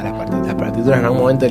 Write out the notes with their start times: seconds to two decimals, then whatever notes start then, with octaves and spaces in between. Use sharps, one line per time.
0.01 A2
0.29 F#3 C4
0.58 A2
0.86 F#3 C4
1.14 A2